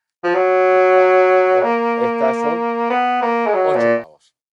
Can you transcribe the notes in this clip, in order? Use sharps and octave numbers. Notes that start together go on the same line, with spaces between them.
F3
F#3
A#3
B3
A#3
G#3
F#3
A#2